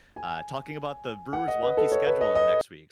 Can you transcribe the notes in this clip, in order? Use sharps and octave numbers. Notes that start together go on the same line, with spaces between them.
G#5
F#5
D#5
B4
A4
C#5
B4
D#5
D#5